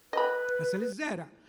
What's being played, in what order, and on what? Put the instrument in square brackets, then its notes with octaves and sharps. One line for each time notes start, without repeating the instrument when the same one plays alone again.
[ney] B4 [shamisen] D#5 B5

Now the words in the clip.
مثل الزارع.